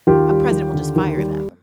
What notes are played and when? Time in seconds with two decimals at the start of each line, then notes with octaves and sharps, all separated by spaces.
0.07 D#2 F4 G4
0.29 G3
0.51 D#2
0.73 D3
0.96 D#2
1.17 G3